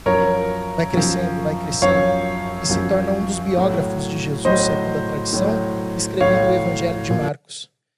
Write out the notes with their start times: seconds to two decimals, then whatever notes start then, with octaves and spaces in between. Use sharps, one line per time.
0.06 F#2 F3 A#4 C#5
0.94 F#2 F3
1.82 F#2 F3 C#5 F5
2.69 F#2 F3
3.57 A2 F#3
4.45 A2 F#3 C5 D#5
5.33 A2 F#3
6.21 A2 F#3 C#5 F5
7.10 A#2 F3